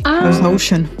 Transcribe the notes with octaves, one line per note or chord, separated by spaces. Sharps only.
F2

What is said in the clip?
How's Um, the ocean?